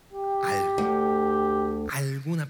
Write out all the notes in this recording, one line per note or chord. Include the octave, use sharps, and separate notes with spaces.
G4
D2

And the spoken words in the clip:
algo, alguna